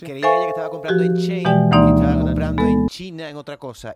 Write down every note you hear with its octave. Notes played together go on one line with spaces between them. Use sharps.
A4 C5 E5 F5 G#5 C#6
F3 F#4 G4
B2 E3 G#3 G4 D5 G5
D2 E3 A#3 D#4 D5 C6
G#3 B3 A4